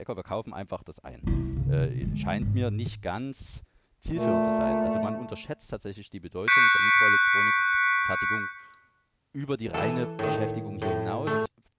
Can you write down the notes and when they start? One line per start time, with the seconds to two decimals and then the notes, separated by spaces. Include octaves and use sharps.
1.23 C2 E4
1.56 C#3
1.78 B2
2.02 D3 G#3
2.42 G#2
4.15 A#2 A3
6.48 C#6 F#6 G6 B6 C#7 D7
9.74 E3 A4
10.19 A2 D#3
10.82 A2
11.27 A3